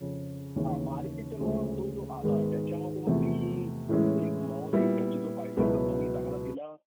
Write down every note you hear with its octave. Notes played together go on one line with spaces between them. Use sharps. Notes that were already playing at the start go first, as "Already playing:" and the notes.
Already playing: F2 C#3 F3
D#2 C#3 E3
D2 C#3 F3 G#3
G#2 D#3 G#3 B3
E2 C3 F3 A3
A2 E3 G#3 C#4 E4
A#2 G3 B3 E4
C#2 B2 F#3 B3 E4